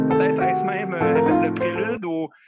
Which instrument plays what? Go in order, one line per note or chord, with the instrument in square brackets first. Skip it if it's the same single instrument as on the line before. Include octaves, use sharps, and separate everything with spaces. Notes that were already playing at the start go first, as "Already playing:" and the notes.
Already playing: [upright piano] C3 D#3 A3 C4
A4
F#4
A2 F3 A3 C4 A4
A#4
D#4
F4
C5
A4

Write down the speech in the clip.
Peut-être est-ce même euh, le, prélude aux,